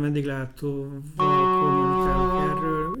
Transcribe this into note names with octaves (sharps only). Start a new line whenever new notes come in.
F#3 C#6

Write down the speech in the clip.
vendéglátóval kommunikálok erről,